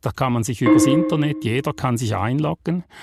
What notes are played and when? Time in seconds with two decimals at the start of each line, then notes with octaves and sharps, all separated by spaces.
0.66 D#4 E4 C5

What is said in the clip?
Da kann man sich übers Internet, jeder kann sich einloggen